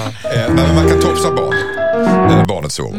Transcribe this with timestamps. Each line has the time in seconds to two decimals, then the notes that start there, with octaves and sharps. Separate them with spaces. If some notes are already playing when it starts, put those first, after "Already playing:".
0.24 D#5
0.48 E2
0.83 G4
1.52 G#6
1.77 E5
1.93 A#3
2.06 F#3
2.24 A1